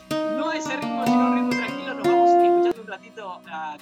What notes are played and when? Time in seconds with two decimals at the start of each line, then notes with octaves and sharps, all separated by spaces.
0.11 D#4
0.65 D4
0.82 A#3
1.06 B3
1.51 C5
1.68 C#4
2.04 F4